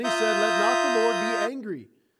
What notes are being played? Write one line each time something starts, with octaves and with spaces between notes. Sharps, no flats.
F4 E5 A#5 D#6 G6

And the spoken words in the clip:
he said, Let not the Lord be angry,